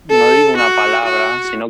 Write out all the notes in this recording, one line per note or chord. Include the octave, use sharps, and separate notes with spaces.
A4
F#4
F#4